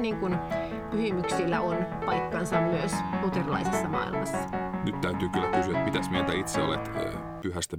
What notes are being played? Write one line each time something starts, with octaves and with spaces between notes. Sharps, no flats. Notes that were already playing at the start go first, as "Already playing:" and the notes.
Already playing: A3
E3
E2
E2 E4
A3
E3
E2
A4
E2 C#4 F#4
A3
E3 E4 A4
E2
A4
E2 F#4 B4
A3
E3 E4 A4
E2
F#2
F#3
C#3
F#2
F#4
F#2 E4 A4
F#3 F#4 B4
C#3 E4 A4
E4
F#2 C#4 F#4
F#2 C#4 F#4
F#3
C#3
F#2
F#2 F#4
A4
F#3 C#4 F#4
C#3 E4
F#2
A1 C#4
E3
A2 C#4
A1
A1 E4
E3